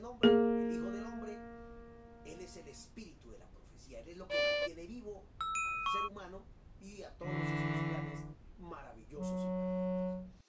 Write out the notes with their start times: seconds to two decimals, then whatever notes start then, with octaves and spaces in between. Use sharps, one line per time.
0.23 A#3 G#4
4.31 D5
5.41 E6
5.55 D#7
5.86 C#6
7.23 D3 E3
9.18 F#3